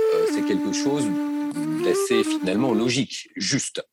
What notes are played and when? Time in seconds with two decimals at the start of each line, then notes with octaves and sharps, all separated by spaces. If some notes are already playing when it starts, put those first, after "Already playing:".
Already playing: A4
0.29 D4
1.54 D4
1.64 D#4
1.79 F4
1.94 G4
2.09 G4
2.24 D#4
2.39 D4
2.54 D#4
2.69 F4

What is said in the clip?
c'est quelque chose d'assez finalement logique, juste.